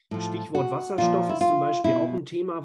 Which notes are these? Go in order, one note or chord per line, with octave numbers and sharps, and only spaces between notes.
A2 F3
F#4
A#2 F3 F4
E4
F4
B2 E4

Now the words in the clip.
Stichwort Wasserstoff ist zum Beispiel auch ein Thema.